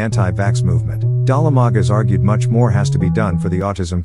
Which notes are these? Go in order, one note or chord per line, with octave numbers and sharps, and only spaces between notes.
B2
A2
B2
A2
B2
C#3
E3
E3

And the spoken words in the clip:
anti vax movement, Dalamagas argued much more has to be done for the autism